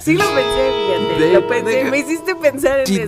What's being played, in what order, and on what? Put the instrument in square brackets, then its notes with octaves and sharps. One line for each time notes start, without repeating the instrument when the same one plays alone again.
[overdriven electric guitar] E4 [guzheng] G#4 [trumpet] A#4